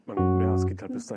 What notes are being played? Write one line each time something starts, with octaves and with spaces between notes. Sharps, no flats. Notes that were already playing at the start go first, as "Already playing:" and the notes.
F#2 F#4